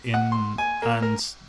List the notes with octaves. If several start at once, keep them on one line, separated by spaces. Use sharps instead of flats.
F#5
C6
G#5
A#3
A#4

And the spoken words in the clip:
in and